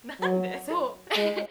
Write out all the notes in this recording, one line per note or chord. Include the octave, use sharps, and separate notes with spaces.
F#3
G#3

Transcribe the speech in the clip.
なんで？そう。